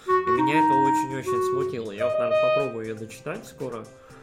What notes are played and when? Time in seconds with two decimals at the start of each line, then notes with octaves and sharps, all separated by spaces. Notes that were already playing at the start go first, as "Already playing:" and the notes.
0.08 F#4
0.26 F#4
0.38 D#4
0.52 D#4
1.26 F#4
2.00 D#5
2.14 D#5
2.30 D#5